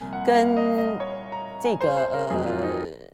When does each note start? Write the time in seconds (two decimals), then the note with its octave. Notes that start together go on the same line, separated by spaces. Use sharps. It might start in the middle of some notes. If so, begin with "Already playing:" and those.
Already playing: C2 A#2 F3 G#5
0.13 F#5
0.34 F5
0.57 D#5
0.78 D#5
1.00 C#5
1.32 A#5
1.65 G#5
1.81 C5
1.97 C5
2.14 A#4
2.30 F2 D#3 F#3 G#4
2.46 F4
2.63 D#4